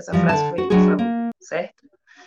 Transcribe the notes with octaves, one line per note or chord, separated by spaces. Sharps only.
E3 F3 G3
D3 A5
F#4
F#3 G#3 D4 F#4 G#4
A#3